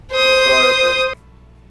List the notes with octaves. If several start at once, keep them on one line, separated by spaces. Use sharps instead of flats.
C5 D#6